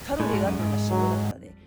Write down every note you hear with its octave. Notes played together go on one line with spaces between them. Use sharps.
A2 G#3
G#2
F#2
G#2
F#3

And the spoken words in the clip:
カロリーがあるのが脂肪だからね。